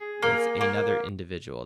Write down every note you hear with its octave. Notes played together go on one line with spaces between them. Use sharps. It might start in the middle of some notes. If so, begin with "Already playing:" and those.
Already playing: G#4
A#3
A#3